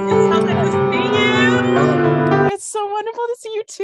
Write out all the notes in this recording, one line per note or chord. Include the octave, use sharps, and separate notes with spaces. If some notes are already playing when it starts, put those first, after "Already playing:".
Already playing: G3
C3 A4
A3
C3
C3
B3
B2
B2
B2
D3 F4
D3
E4
B3
G4